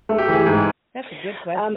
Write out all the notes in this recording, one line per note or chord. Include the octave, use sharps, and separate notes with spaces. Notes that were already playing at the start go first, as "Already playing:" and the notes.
A3
G4
E3 G#4
G#2